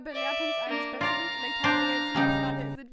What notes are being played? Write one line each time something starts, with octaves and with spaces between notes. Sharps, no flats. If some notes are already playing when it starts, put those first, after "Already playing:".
D5 E5
A#3 D4
F4 D5 F5 A#5
D4 C5 D5
C#3 G3 D#4